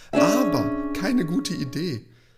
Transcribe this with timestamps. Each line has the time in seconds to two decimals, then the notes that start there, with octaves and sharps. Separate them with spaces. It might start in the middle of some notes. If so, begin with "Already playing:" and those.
0.13 C#4 D4 G#4 E5